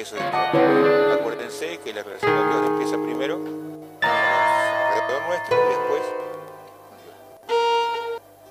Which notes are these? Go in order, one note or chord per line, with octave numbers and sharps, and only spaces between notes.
F4 C#5
D#5 F#5 A5 D6
D3 C4 E4 B4 C#5 F#5
G#4
D4
D#3 G#4
A2 A#3 D#5 A#5 A6
D#3 F#4 B4 C5
A#4